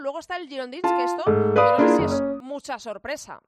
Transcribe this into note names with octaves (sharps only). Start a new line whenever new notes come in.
F4 A5
G#2 A3
B4 D5 F5 B5 D#6
A#3 D4 E4 F4 G#4
F#1
C#4